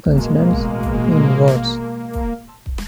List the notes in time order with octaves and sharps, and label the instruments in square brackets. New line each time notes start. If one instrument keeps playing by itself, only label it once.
[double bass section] A1 B2 G#3 [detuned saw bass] A#3